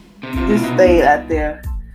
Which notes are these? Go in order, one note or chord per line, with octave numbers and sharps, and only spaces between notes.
C3
C3 F4
B2 E4
B2 D#4